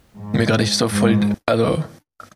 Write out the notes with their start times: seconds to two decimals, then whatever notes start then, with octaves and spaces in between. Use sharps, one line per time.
0.16 G#2
0.91 G#2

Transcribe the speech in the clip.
mir gerade so voll, also